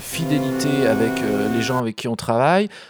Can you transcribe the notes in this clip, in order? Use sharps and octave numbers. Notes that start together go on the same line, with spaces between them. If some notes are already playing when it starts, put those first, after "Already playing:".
C3 E3 A3 F4
F#4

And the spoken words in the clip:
fidélité avec euh, les gens avec qui on travaille